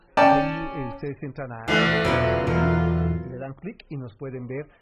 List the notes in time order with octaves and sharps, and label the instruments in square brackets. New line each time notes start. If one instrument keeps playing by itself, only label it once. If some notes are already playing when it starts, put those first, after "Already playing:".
[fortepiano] C#4 D5 G5 A5
[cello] D2 A3 [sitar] D3 E3 [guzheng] F5
[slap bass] E2 B2 [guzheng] F#3 B3 E4 [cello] F4
[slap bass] E2 G#2 B2 [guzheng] A#4